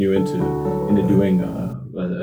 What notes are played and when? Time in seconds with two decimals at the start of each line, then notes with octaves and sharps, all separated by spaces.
0.16 D3 A4
0.40 D2 F#4
0.65 F#3 A4
0.81 B4
0.89 F#3 A4
1.15 F#3
1.39 A1